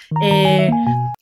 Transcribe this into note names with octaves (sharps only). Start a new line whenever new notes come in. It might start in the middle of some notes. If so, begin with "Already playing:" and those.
D#3 A#5
D#3 A#5
D#3 G#5
E5
A#3 G#5
B2 G#5